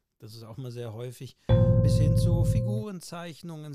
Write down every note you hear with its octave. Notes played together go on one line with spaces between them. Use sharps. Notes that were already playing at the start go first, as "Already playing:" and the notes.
G#1 F#2 A#2 F3 C5